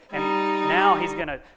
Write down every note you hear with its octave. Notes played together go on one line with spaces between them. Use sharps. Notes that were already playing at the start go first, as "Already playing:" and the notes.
G3 D#4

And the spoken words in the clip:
And now he's going to